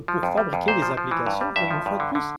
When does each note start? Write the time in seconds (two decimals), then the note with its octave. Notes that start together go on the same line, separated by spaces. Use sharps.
0.08 F3
0.23 F2
0.38 G3
0.53 F2
0.68 A#2 C5
0.82 F3
0.97 F3
1.11 E3
1.26 G2
1.41 G3
1.56 G2 E5
1.71 F3
1.86 G2
2.00 D3
2.15 D3